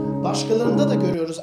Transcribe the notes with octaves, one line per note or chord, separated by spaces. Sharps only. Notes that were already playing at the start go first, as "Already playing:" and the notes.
Already playing: C#3 G#3 D#4
C#3 G#3 D#4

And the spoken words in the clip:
başkalarında da görüyoruz.